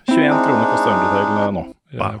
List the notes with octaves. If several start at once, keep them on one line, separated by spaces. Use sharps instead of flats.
C4 E4
G#3 D4 D#4